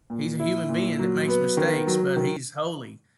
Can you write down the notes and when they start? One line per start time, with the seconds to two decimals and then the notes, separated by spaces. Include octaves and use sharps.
0.10 A#2
0.40 E4
0.69 A#2
0.99 F#3
1.28 B3
1.57 D#3
1.87 F#3
2.16 D#3